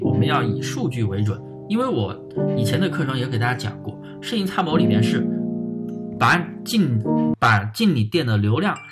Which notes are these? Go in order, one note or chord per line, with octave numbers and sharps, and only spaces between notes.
C3 D#3 G3
D3 G3 D4
A#2 F3 G#3
D#3 A#3 D#4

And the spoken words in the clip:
我们要以数据为准。因为我以前的课程也给大家讲过，摄影参谋里边是把进把进你店的流量